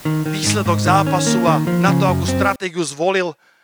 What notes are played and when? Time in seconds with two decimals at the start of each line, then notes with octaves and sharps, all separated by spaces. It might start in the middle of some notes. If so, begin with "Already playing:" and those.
0.05 D#3
0.26 D#3
0.46 G#2
0.66 G#2
0.86 D#3
1.07 C#4
1.27 A#3
1.47 D#3
1.67 F3
1.88 C#3
2.08 F#2
2.28 C4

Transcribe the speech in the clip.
výsledok zápasu a na to, akú stratégiu zvolil